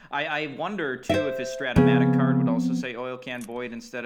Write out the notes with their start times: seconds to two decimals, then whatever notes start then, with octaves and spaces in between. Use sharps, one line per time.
1.09 C5 E5
1.76 C#3 F3 B3 C4